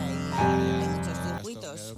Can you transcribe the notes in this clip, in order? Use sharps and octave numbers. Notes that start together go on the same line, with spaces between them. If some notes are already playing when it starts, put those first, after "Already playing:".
Already playing: F2 C3 G3
A#5
F2 C3 G3 G#5